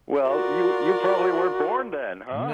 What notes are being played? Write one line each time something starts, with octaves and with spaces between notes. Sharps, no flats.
F4 F#4 A#4 D5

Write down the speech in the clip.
Well, you you probably weren't born then, huh?